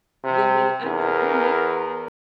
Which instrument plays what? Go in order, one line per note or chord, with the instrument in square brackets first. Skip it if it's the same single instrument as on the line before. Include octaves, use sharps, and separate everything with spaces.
[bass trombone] C3
[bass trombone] E2 [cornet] A#4